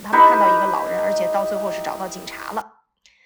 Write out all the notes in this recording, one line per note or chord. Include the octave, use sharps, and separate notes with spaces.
D#4 E4 G4 B4